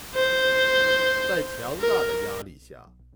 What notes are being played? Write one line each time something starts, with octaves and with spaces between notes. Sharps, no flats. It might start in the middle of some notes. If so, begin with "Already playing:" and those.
C5
A#4